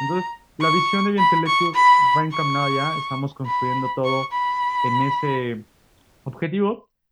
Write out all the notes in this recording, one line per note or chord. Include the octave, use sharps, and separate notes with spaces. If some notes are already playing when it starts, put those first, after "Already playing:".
Already playing: A#5
C#6
B5
C#6
B5
C#6
B5
C#6
B5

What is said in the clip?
Entonces, la visión de Biointelectus va encaminada ya, estamos construyendo todo en ese objetivo,